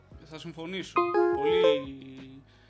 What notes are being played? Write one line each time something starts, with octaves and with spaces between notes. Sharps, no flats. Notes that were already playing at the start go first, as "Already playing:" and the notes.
F4 C6 D#6
F4 G#4 G#5
A4
C5